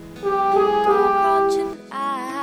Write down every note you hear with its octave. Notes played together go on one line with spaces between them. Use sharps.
G4
G#4
G4